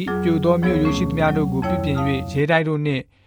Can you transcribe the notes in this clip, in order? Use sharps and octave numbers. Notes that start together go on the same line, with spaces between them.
F2 F#3 F4 G#4 D6
D2 F3 B3 G#4 C#5 E6
B2 A3 C#4
F#3
F2 E4 C#5 G5 E6
F5 A5 D#6 F6